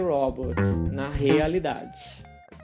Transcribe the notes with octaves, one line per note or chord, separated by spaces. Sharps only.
D#3
E2
G2
E2
G2
B2
D#3
E3
D#3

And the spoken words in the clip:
Robot na realidade.